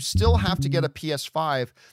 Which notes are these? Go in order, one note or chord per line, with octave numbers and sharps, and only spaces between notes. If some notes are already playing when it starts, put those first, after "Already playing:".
F#2
E2
G2
F3
C#3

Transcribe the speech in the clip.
still have to get a PS5